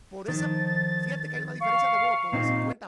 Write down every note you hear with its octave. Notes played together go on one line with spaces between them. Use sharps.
D#3 F3 A6
F5 C#6
A#2 C4 D#4 C7